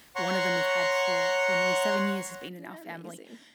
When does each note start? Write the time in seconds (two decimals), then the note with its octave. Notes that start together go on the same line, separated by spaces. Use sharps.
0.16 C#5 F#5 A#5 C6 C#6